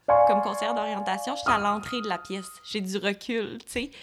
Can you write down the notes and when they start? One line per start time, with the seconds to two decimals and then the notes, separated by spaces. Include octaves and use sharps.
0.08 D5 F5 G#5 C6 C#6
1.46 D#6 F6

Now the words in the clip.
comme conseillère d'orientation, je suis à l'entrée de la pièce. J'ai du recul, tu sais.